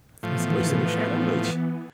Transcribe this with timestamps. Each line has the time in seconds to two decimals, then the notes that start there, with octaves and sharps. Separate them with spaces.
0.23 A2 E3 F3 B3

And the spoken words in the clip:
Faz Pois você sentido. não enxerga à noite.